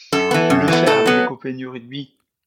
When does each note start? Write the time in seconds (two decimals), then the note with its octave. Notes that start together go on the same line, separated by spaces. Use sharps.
0.12 F#2 A4
0.31 E3 B3
0.50 F#2
0.68 E3 B3
0.86 A2 A4
1.06 F#3 B3